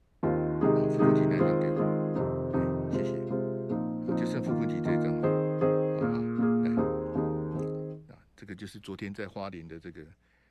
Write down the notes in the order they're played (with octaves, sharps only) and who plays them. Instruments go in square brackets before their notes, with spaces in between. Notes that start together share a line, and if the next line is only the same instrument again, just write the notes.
[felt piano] D#2 D#3 C4 F4 C5
C3 D#3 G#3 D#4 G#4
C3 D#3 G#3 D#4 G#4
D#3 G#3 C4 F4 G#4
D#3 G#3 C4 F4 G#4
F2 C3 D#3 C4 D#4
F2 C3 D#3 C4 D#4
C3 G#3 F4 C5
C3 G#3 F4 C5
A#2 F3 C4 D#4
A#2 F3 C4 D#4
D#3 A#3 F4
D#3 A#3 F4
D#3 C4 G#4 C5
D#3 C4 G#4 C5
A#2 A#3 G#4
A#2 A#3 G#4
D#2 D#3 C4 D#4 G#4
D#2 D#3 C4 D#4 G#4
D#3 C4 G#4